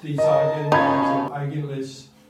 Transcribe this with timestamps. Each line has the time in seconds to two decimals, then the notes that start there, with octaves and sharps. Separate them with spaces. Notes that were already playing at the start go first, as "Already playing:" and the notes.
0.18 A#4 D#5 A5
0.72 C#4 D#4 F5 A5 B5 G#6